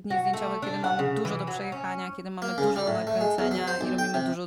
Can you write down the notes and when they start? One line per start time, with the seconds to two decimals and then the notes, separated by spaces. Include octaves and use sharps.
0.10 F#4
0.33 A3
0.62 D4
0.84 F#5
0.99 C#3
1.25 E3
1.47 F#3
1.72 C#4
2.42 A#3
2.58 C#3
2.76 G3
2.87 A2
3.07 A3
3.21 G#3
3.38 E2
3.51 F#3
3.67 C5
3.81 B1
3.98 G5
4.14 C3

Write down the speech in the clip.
dni zdjęciowe, kiedy mamy dużo do przejechania, kiedy mamy dużo do nakręcenia i robimy dużo